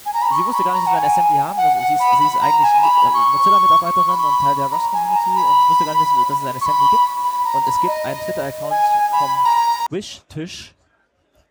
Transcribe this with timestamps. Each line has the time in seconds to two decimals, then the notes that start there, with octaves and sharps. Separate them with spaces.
0.06 G#5
0.14 A#5
0.22 B5
0.31 C#6
0.52 B5
0.73 A#5
0.87 F#5
0.94 G#5
1.58 F#5
1.78 F#5
2.00 B5
2.19 B5
2.41 A#5
2.63 G#5
2.82 B5
3.14 C#6
3.97 C#6
4.09 B5
4.72 A#5
4.93 G#5
5.15 A#5
5.35 B5
6.61 C#6
6.66 B5
7.24 B5
7.44 A#5
7.65 B5
7.87 D#5
8.71 G#5
8.92 G#5
9.12 B5
9.45 A#5